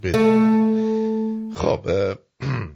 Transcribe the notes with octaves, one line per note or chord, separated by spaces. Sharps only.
A3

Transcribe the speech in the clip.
بدرود. خب